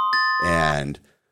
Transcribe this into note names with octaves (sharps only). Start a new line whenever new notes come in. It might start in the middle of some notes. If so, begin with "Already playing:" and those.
Already playing: C6 D#6
A6